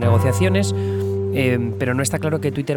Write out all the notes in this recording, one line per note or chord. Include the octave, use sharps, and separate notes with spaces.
G2 G3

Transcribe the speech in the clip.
negociaciones. Eh, pero no está claro que Twitter